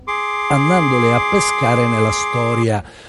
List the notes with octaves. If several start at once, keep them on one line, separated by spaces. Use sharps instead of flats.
G#4 C6 D6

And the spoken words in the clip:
andandole a pescare nella storia